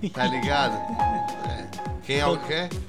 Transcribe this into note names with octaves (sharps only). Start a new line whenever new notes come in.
A5
G#5
G#5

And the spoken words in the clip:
Tá ligado? É. Quem alcança,